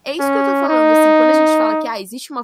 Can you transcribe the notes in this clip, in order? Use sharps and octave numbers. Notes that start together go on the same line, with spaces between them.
C#4
D#4